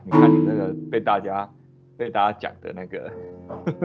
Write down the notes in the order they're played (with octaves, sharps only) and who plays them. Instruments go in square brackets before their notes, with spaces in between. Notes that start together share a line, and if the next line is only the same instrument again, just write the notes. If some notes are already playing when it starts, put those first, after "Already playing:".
[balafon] D#3 B3 D#4 E4 A4 A#5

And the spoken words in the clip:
你看你那个被大家被大家讲的那个，